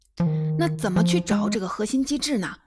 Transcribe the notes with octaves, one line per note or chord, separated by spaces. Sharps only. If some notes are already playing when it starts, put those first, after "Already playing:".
F3
D#3
F3
G#3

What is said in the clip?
那怎么去找这个核心机制呢？